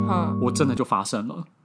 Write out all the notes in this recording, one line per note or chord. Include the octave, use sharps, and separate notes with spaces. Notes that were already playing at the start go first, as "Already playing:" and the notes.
Already playing: G#2 G3 A#3 C#6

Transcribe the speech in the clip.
嗯，我真的就发生了。